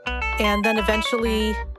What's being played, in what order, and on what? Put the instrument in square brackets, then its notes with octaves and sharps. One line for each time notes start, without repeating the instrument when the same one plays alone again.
[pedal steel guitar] B3
A4
C6
G#5
E4
E4
C#5
G3
A#4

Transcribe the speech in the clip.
And then eventually,